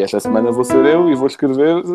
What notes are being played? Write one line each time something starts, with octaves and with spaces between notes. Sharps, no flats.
B3
E4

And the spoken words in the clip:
esta semana vou ser eu e vou escrever.